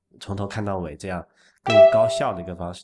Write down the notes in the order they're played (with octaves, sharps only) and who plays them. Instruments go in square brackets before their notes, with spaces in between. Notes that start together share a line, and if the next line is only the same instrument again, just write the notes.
[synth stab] G4 E5